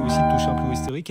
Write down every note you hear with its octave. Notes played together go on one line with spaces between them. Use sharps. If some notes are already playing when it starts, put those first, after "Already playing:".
Already playing: D#2 D#3
G5
F#5